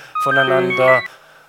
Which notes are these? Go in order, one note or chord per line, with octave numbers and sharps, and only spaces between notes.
D#6
G6
F#3
C#6
B6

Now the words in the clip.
voneinander